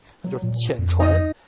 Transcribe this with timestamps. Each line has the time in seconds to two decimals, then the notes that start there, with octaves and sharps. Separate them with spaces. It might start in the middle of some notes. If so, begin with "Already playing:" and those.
0.24 F#3
0.43 A#2
0.79 F2
1.00 D#4 D#5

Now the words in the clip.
啊，就是潜船，